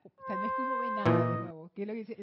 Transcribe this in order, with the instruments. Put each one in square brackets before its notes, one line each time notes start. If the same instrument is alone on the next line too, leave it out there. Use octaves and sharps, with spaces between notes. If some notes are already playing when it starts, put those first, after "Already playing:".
[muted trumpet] C5
[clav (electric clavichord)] A#2 E3 [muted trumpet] D#5